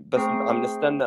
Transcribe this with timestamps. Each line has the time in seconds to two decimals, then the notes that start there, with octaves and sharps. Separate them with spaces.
0.16 A3 C4 G#4 C5 C#6 C7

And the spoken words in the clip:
بس عم نستنى